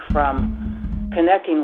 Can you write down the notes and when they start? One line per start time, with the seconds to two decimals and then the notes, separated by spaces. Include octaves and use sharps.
0.10 B3
0.38 A3
0.65 A3
0.84 A3
0.92 G#3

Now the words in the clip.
from connecting